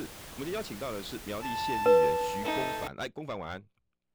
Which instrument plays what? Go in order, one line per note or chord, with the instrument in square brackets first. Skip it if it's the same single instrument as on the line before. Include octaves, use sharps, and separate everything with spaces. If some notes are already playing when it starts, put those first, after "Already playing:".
[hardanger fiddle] A5
[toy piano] B4
[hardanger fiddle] A3 D#4